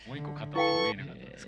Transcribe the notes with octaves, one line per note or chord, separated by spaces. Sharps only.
D3
E4 A4 B4 F5 G5 C#6